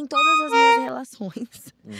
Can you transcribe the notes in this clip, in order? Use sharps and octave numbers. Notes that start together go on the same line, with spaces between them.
D#6
A#4